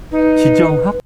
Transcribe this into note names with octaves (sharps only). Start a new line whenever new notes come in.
D#4 B4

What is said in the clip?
지정학?